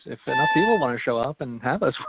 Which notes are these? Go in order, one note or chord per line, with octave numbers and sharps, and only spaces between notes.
A5